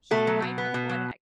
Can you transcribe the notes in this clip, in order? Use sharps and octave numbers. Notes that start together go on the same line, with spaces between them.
B2 A3 A4
F#3
B2
B3
B2
F#3